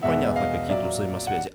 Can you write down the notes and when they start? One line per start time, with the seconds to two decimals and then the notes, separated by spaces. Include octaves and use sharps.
0.01 E2 B2 G#3 B3 E5 F#5
0.36 D#5 F5
0.69 A#2 F#3 A#3 D5 E5
1.27 F#5